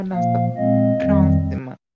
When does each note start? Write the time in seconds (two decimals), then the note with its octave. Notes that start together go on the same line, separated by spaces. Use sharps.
0.14 A#2 F3 A#3 F5
0.57 A#2 G#3 C4 D#5
1.01 F2 D#3 G3 C4